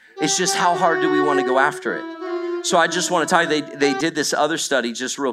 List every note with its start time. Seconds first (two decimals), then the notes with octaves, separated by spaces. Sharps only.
0.16 G4
0.45 G4
0.72 F#4
1.84 F4
1.88 E4
2.20 F#4
2.27 F4
2.68 E4
2.89 D#4
3.11 E4
3.32 E4
3.81 G4